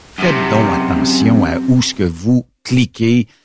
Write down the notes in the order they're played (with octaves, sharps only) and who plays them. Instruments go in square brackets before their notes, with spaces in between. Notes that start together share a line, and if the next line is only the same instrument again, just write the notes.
[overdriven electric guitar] F#2 C3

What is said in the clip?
Faites donc attention à où ce que vous cliquez